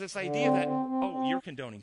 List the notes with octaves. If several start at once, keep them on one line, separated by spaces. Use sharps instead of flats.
D3
C4
C4
C4
C4